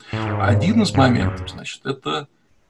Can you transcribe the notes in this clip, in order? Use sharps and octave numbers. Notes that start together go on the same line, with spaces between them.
A2
G#2
G2
G#2
G2
F#2